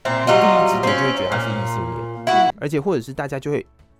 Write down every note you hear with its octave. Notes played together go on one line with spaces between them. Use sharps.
A#2 C4 E4
F#3 G3 F4 D#5
C4 C#4
A#2
E4 F#4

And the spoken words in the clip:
你第一直觉就会觉得他是异性恋。嗯，而且或者是大家就会